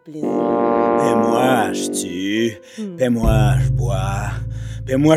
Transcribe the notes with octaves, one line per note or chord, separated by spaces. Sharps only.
G1 A#2
A1 C3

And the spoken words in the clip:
plaisir. Paie-moi, je tue. Paie-moi, je bois. Paie-moi,